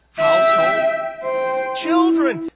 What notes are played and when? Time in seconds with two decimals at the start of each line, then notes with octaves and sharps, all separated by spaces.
0.19 E5 G5
1.23 C5 G5
1.82 E4